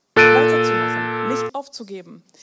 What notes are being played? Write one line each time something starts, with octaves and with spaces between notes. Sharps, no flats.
A#2 A4 F#6 A6 D7 D#7